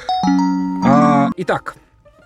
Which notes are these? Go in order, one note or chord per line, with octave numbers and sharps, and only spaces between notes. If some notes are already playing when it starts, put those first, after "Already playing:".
F#5
F#3 C#4 G#5
A#5
F#3 A#3 C#4 A#5
C6
C#6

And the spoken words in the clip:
А, итак,